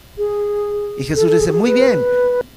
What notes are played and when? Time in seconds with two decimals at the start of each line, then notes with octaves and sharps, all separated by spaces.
0.18 G#4
1.15 A4
1.28 A4
1.40 G#4
1.48 F#4
1.51 G#4
1.63 B4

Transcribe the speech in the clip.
Y Jesús dice, muy bien,